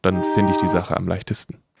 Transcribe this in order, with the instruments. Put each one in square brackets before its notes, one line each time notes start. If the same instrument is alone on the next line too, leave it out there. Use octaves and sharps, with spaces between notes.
[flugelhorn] D#4 [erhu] G4